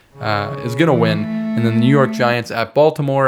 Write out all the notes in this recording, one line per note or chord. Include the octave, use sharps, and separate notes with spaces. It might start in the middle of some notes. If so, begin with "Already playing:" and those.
C#3
E3
A3